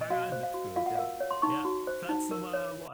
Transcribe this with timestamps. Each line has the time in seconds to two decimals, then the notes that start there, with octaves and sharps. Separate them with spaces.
0.01 D#5
0.10 F#4 F5
0.32 C5
0.43 F5
0.54 F#4
0.76 F4 F5
0.86 F#5
0.95 A#4 F5
1.20 C#5
1.31 C6
1.42 D#4 C#6
1.65 F#4
1.87 C5
2.09 D#4
2.31 A#4
2.53 C#5